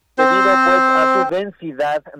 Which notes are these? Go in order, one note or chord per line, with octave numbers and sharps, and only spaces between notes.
C4 C5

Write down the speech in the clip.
debido pues a su densidad